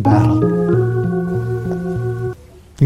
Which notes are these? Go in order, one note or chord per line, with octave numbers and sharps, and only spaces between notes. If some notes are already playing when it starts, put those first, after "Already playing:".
C#4
A#2 D#4
F3 G#4
F4
A#2 F#4
F3
A#2
F3
A#2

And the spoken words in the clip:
battle. Are